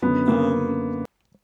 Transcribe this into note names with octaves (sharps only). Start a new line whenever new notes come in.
F#2 D3 B3
A#3